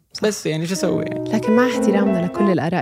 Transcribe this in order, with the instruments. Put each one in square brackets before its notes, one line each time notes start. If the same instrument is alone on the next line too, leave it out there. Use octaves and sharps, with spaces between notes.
[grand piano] D#4
[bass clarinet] B2
[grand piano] A4 [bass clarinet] B4
[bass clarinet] A3 [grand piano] B3 C4 A#4
[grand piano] E5
[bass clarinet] F4 [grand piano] G#4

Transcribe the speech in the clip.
بس يعني شو أسوي يعني؟ لكن مع احترامنا لكل الآراء